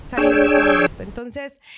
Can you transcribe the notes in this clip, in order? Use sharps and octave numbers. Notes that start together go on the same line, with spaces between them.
D4 G#4 C#5 G5 E6